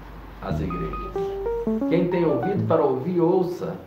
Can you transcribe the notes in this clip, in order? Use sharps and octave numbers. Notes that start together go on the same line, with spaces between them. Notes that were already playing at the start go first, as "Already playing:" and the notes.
D#2
D#6
D#6
G4
A#4
A3
C#4
A#5
D5
F#5
A2
D5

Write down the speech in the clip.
às igrejas. Quem tem ouvido para ouvir, ouça.